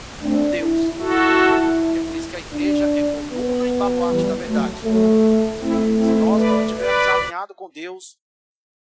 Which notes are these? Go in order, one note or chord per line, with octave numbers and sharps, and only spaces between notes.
A3 C4 D4
E4
E4 F#4 A4
D4
B3
E3 G3
F#3 A3
F#3 A3
A3 C4 E4
C4 E4
B4 D5
B4 D5